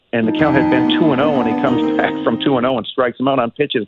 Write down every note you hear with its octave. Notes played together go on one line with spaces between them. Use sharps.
F3 D#4
F2
F2
B3
A#2
A#2
B3 D4
B3
B3
A#3 D#4
C4
D#4